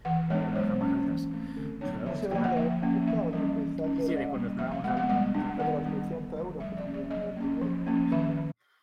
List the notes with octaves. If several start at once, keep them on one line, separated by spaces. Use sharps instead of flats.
E3 F#5
G#3 B3 D4 C#5
F#3 C5
A#3 C#4
E3
A3 C4
D3
F#3 B3 D4 C#5
D3 E5
F3 A#3 G5
F#5
F3 E5
A#3 C#4
E3 E5
G3 A#3 C#4 D#5
E3
G#3 C#4
D3 D#5
G3 A#3
F3 E5
F5
G#3 B3 F#5
F#5
G3 F#5
B3 D4
D#3 F#5
G3 B3 D4
D3
F3 A3
G3 E5
D5
A#3 C#4
D5
F#3 D#5
A#3 C#4
F3
A#3 C#4
D#3 E5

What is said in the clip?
de las gamas altas. Pues no estoy hablando de la gama alta o quizás de. Sí, de cuando estábamos hablando de las gamas altas. De los 600 pues euros, que también es dinero. Pues que ya,